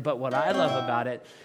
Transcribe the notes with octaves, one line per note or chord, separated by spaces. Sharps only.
D#4 F5
C4 C#5 D#5 G5
E4 F#4 E5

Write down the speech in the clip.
But what I love about it